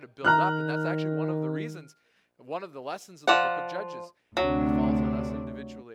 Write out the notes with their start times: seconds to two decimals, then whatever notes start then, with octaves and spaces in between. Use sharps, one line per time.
0.25 D#3 A#5 F6 F#6
3.27 F3 D5 F#5
4.37 D2 C3 F#3 D4